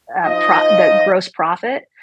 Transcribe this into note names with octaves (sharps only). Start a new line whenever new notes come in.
F3 D#4 D#5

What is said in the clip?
uh pro- the gross profit